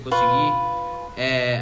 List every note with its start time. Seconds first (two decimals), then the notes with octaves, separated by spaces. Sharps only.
0.12 F4 B4 C#6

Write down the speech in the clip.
conseguir. É,